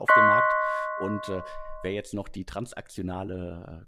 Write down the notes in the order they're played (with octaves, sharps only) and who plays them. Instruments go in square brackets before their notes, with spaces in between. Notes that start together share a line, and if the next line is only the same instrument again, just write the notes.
[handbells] D#5 C6 C#6 F#6 B6